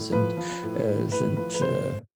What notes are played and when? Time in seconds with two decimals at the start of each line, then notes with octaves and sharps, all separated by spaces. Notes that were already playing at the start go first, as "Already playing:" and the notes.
Already playing: A2
0.12 F3 B4
0.37 F3
0.63 A2
0.87 A2
1.12 A2 B4
1.37 F3 B4
1.54 B4
1.62 C3 C5